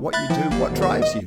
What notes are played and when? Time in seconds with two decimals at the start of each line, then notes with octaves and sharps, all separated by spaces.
0.13 E5 B5 F#6 A6
0.30 E3 F3 G5
0.51 G1 G3 A#3
0.65 D#2 G#2 B2
0.82 F#4
1.02 D#5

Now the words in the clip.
what you do, what drives you,